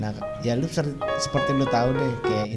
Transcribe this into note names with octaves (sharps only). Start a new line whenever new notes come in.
D#5
D#5
C#5
C#5
B4
A#4
F#4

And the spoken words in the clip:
nah ya lu ser- seperti lu tahu deh kayak